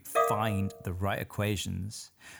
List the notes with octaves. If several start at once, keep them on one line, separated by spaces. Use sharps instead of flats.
A#4 D5 E5 F5 D6 D#6